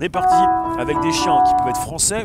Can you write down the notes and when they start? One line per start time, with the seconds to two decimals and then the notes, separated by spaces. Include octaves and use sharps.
0.14 F#4 D#5
0.31 E4
0.64 E4 E5
0.94 D4 E4 B5
1.17 D4 F#4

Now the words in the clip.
est parti avec des chiens qui peuvent être français